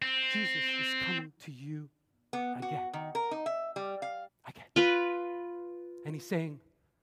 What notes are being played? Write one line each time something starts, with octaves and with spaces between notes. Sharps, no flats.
C4
B3
F#4
D#3
A#4
D#4
E5
G3
F5
F4 B4